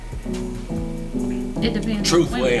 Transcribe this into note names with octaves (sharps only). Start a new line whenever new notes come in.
B1 A2 F#3
A2 E3 B3
E2 B2 G3
A2 E3 G3 D4
F#2 E3 G3 C#4
C#3 G3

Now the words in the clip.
It depends. Truthful women.